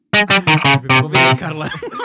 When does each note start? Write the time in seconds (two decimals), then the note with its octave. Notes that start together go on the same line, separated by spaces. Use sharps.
0.14 G#3
0.30 G3
0.48 D#3
0.65 C#3
0.90 C3
1.15 C3